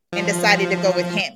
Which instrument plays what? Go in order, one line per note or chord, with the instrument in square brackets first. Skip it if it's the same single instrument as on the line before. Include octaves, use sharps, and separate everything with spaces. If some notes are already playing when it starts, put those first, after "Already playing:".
[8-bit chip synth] F3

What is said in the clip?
and decided to go with him.